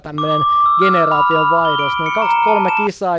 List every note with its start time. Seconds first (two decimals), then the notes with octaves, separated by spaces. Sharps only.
0.18 D6
0.66 E6
0.82 F6
1.12 B5
1.31 B5
1.65 G7
1.79 D7
2.06 C#7
2.22 A#5
2.47 A5
2.68 E7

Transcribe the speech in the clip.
tämmöinen generaation vaihdos, niin 23 kisaa